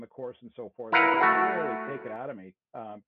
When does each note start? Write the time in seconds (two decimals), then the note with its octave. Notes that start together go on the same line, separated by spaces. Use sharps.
0.92 E4 A#4 B4 F5 F#5
1.21 A3 F#4 A4 F#5